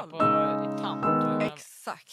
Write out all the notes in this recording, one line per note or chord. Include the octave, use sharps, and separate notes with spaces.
C#3 G#3 D#4 E6
D#3 G#3 B3 D#4 E6